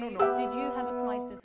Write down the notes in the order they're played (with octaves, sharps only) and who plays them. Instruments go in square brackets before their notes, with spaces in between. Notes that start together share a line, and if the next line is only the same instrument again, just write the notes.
[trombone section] B3 [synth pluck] G4 [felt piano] E5 F#5 E6